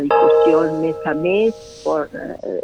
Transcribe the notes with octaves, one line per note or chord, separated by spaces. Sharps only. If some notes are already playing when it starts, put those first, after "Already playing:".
A#4 C5 D#5 G#5 E6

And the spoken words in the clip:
discusión mes a mes por eh,